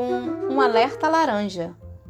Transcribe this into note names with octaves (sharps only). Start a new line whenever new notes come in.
F#4
E4
G4
G#4
A#4